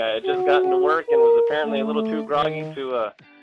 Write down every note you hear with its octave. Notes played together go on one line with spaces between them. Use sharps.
F#4
A#4
A3
D#3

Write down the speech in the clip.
I had just gotten to work and was apparently a little too groggy to uh,